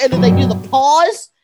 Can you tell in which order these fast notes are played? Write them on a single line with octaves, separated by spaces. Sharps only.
E3 F#3 B2 G2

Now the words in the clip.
and then they do the pause